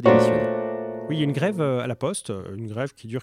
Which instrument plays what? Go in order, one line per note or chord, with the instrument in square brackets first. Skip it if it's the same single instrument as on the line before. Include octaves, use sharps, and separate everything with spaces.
[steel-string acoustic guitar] A#2 A3 [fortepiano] D4 F#4 [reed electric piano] C5 C#5